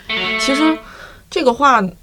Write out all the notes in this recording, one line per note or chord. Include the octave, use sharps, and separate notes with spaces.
A3
F#3
A3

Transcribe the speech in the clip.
其实这个话